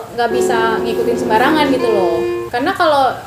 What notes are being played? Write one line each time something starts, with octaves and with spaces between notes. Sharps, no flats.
F2 A3 F#4
B3
F4 A#4